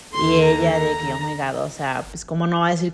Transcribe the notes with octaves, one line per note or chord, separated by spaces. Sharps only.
D#2 D3 C6
A#5
A#5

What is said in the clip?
Y ella de que, oh my god, o sea, pues cómo no va a decir